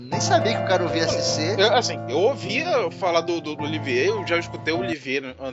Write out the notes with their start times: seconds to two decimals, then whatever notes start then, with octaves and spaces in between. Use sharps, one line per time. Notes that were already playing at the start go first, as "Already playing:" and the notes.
0.12 A2 F3 F5 A5
0.26 E5 G5
0.41 D5 F5
0.55 E5 G5
0.69 D5 F5
0.89 B4 D5
1.09 C5 E5
1.27 A2 E3 D5 F5
1.85 D5 F5
2.43 C3 F3
3.02 E5 G5
3.58 A2 E3 F5 A5
4.08 B5
4.17 F5 A5
4.74 B2 D5 F5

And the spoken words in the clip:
Nem sabia que o cara ouvia CC. Eu, assim, eu ouvia falar do, do, do, Olivier, eu já escutei o Olivier no,